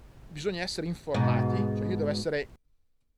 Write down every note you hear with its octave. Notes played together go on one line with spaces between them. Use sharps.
G#2 B2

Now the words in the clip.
bisogna essere informati, cioè io devo essere